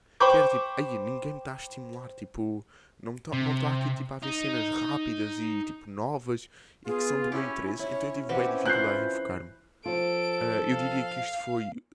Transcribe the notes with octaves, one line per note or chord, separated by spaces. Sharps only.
C5 G5 B5 C#6 D6 G6
C3
D#4
B3 F4 G#4
C#4 E4 G4
C#4 E4 C#5
E3 C4 G4 F#5
E4 F4 F#6 G6 C7
F3 F4 A4 D7
F5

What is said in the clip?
que era tipo, aí ninguém me está a estimular, tipo, não está não tá aqui tipo a ver cenas rápidas e tipo novas e que são do meu interesse, então eu tive boa dificuldade em focar-me. Uh, eu diria que isto foi